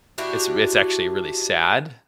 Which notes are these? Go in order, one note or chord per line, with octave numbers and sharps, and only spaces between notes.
D4 E4 F#4 G4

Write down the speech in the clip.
it's it's actually really sad